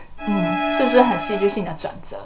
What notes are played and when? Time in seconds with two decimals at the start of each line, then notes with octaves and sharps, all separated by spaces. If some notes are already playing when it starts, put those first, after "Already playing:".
0.20 D4 E5 G#5